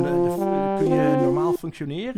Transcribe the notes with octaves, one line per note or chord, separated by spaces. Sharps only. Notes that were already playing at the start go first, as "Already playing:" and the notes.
Already playing: F3 F4
G3
G4
C4 F4
D#4
F4